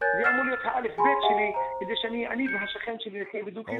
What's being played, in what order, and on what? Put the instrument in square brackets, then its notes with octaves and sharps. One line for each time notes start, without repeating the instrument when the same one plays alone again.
[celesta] A#4 C#5 G#5 F#6 G6 A6
E6 F6 A6 C7 E7
G#4 G#5 B5 C6
G4 G#4 D#5 E5 F#5 G#5
C5 A#5
G6 C#7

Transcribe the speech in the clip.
זה אמור להיות האלף בית שלי, כדי שאני, אני והשכן שלי נחיה בדו-קיום.